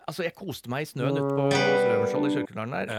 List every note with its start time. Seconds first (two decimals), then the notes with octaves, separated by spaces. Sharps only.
0.95 C#3
1.51 G3 B3 B4
1.82 A#4
2.14 D4